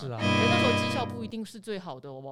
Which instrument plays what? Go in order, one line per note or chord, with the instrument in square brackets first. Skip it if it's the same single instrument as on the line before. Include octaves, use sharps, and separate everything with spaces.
[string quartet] G2 B2 A#3 E4 D#5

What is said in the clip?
是啊，可能那时候绩效不一定是最好的哦。